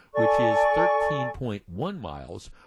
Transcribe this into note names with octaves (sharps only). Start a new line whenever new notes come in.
A4 D5 G#5 C#6